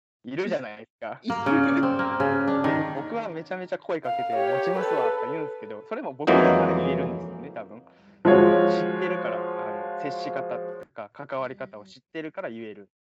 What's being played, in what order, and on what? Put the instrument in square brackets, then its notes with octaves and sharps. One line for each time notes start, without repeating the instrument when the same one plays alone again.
[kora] A#3
C#3
D5
C4
A#3
C#3
D4
D#3
[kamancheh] F5
G4 C#5
A4 B4
[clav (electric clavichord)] F2 E3 F#3 G#3 A#3 D#4
[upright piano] F3 G#3 F4 F#4 C#5